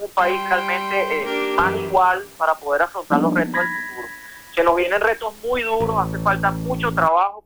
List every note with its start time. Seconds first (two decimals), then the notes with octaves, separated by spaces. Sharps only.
0.19 G3 G5 C6
1.24 A#3 D4 G4 A#4
1.59 F#2 E3 G3
3.10 F3 G3 A#3 B3 D4 D#4
3.54 B5 G#6 A#6 B6
5.80 A1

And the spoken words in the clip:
un país realmente eh, más igual para poder afrontar los retos del futuro. Se nos vienen retos muy duros, hace falta mucho trabajo,